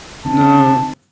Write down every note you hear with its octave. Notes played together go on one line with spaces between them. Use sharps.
D3 C4 D#4 A5